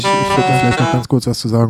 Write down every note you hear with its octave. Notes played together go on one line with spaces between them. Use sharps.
G3
G3
F#3
F#3
D#3
E3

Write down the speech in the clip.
Ich, ich hätte Ja. vielleicht noch ganz kurz was zu sagen.